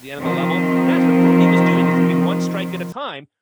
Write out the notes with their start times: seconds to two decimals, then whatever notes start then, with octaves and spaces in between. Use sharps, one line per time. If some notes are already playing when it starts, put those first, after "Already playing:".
0.18 C3 D#3 F3 C4